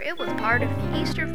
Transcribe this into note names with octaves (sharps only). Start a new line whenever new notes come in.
F4
A#2 C4 D#4
G3 C#4
F4
A#2 C4 D#4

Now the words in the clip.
It was part of the Eastern